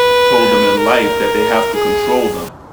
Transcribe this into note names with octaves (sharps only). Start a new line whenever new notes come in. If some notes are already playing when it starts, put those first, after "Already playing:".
Already playing: B4
A#4
G#4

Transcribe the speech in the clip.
told them in life that they have to control them.